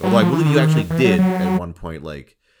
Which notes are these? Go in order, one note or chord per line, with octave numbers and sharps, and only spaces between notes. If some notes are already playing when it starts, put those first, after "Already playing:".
F#3
G3
F3
E3
D#3
D3
D#3
E3
F#3
F#3